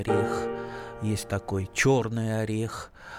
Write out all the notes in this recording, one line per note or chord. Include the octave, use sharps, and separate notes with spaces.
A#2 G4 A#4 G5 F6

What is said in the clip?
орех, есть такой черный орех,